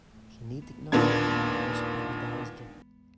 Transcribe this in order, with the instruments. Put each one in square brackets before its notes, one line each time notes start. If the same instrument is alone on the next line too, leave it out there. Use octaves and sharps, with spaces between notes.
[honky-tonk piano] D#2 A#2 B3 D4 G#6